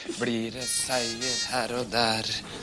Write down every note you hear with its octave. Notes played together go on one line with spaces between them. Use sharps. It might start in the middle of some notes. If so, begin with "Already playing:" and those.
A#4
G#4
A#4